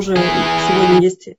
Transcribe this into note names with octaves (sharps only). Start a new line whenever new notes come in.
E3 G#4